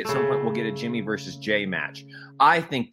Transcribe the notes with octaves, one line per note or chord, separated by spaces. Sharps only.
C#3 A3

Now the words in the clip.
at some point we'll get a Jimmy versus Jay match. I think